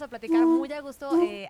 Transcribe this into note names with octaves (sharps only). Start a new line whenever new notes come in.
E4
E4
F4